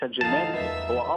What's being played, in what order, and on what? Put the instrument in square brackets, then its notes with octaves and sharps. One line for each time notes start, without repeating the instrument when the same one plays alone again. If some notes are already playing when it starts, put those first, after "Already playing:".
[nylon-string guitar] D2 F3 [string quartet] D#4 A4 F5 [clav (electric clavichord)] A5
[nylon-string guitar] E2 B4 [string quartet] E5 E6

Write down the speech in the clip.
سان جيرمان هو